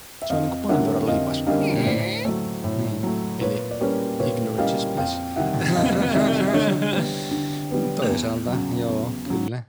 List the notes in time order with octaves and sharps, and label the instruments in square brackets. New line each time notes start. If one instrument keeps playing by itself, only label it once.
[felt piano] E5
F2 D#5 F5
D3 G3 A#3 C#4 E5 F#5
F2 D#5 F5
D3 G3 A#3 C#4 D#5 F5
A2 C5 D5
F#3 A3
A2
F#3 A3
A#2 B4 C#5
D5
G3 A#3 C#4 B4 C#5
A#2 B4 C#5
G3 A#3 C#4 D#5 F5
F2 F5 G5
C3 D#3 G3 E5 F#5
F2 D#5 F5
C3 D#3 G3 D5 E5
E5
D3 C#5 D#5
G3 B3
D3
G3 B3
E2
C#3 F#3
E2
C#3 F#3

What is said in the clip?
Se on niin kuin Pandoran lipas. Mm. Niin. Eli ignorance is bliss. Toisaalta, joo, kyllä.